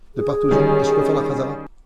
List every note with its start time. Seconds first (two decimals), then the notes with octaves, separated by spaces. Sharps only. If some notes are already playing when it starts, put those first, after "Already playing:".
0.15 G#4
0.51 D#3 G3 C#4